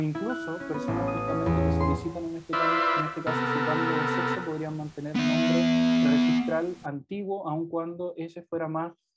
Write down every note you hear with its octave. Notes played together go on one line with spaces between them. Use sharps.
E4
F#6
C#4
B3
A1
D#6
C#4
E2
C6
E4 F4 B4 C5 D5 E5
C3 B3 A4 A#4
B3 E5